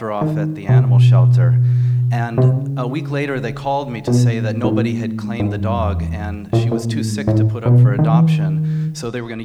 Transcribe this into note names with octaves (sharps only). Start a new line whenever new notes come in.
D#3
C3
B2
A#2
C#3
C3
C#3
B2
A#2
A2
A2
A#2
A2
G#2
G#2
G2
F2
E2
F2
A#2
A#2
A2
G#2
A2
B2
C#3
D#3
E3
D#3